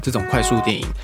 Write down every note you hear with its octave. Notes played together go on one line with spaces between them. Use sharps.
F#4
G#3